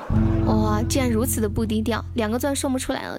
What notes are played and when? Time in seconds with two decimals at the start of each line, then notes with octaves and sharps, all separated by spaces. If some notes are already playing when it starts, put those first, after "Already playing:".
0.10 F1 A2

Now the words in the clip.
哇，竟然如此的不低调，两个钻送不出来了。